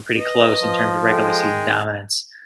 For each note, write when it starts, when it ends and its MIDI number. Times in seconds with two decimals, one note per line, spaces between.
0.18 0.93 71
0.18 1.04 75
0.63 1.48 53
1.10 1.78 56
1.10 1.43 69
1.10 1.69 79
1.50 1.81 51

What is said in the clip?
pretty close in terms of regular season dominance.